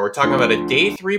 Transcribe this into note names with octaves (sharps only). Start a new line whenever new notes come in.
D2 D3 F3 C6